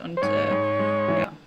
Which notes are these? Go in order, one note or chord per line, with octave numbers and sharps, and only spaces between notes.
C5
G#2 C#5
G#2
G#3
E3